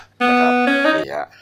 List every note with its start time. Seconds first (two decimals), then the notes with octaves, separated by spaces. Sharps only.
0.21 B3
0.67 C#4
0.85 D#4